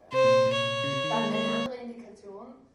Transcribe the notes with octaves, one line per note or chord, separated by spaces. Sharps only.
C3 C5
A#2
A#2
C#5
C#3
C3
D#3
A#3
G#3
A#3 C#5
A#3